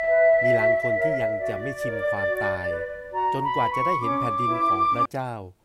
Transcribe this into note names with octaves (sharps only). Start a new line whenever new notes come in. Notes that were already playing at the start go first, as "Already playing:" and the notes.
Already playing: E5
B4
F#4
A#4 C#5
F#4 D5
A#4 C#5
F#4
B4
F#4 A#5
B5
B4
C#6
C#4 D6
E4 B4
C#4